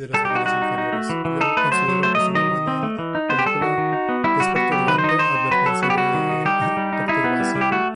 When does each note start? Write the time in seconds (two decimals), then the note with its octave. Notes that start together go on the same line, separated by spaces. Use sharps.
0.14 G3 A4
0.25 G4
0.30 D#4
0.35 F#4
0.46 G3 F#4
0.62 D#4
0.78 D#4
0.93 A3
1.09 E3
1.25 E3
1.41 D#4 A4
1.57 A3 B4
1.72 F#3 C5
1.88 F#3
2.03 A3 C5
2.15 F#3 D#5
2.35 D#3 D#5
2.51 D#3
2.67 C4
2.83 A3
2.99 E3
3.15 D#4
3.29 B3 C5
3.39 G4
3.46 G3 A4
3.61 D#3 F#4
3.78 D#3
3.93 D#4
4.09 B3
4.24 G3 E4
4.40 G3 F#4
4.55 B3 F#4
4.71 F#3 G4
4.88 D#3 B4
4.98 C5
5.04 D#4
5.09 D#5
5.19 D#4 C5
5.35 C4
5.51 F#3 B4
5.66 F#3 A4
5.82 B3 F#4
5.90 G4
5.98 G3 F#4
6.14 D#3
6.29 D#4
6.45 G3 G4
6.61 D#4
6.77 G3
6.93 D#4
7.08 D#4 E4
7.24 B3
7.40 G3
7.56 G3
7.61 G4
7.72 A3 F#4